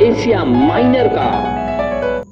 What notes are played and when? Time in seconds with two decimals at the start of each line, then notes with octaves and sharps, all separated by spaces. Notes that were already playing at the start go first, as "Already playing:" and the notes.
Already playing: A1 G#2 E3 A4 B4 C#5
0.30 A1 G#2 E3
0.54 G#5
0.61 F#5
0.68 E5
0.76 D5
0.99 F#5
1.21 B1 B2 G#3 F#5
1.33 G#5
1.45 F#5
1.56 E5
1.68 E5
1.79 D5
1.91 C#5
2.02 B4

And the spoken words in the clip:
एशिया माइनर का,